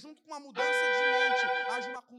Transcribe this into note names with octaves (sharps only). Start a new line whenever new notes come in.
B4 G5